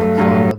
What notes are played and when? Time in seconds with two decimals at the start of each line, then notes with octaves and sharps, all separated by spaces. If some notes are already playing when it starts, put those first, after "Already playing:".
Already playing: G2 F#3 A3
0.17 G2 F#3 A3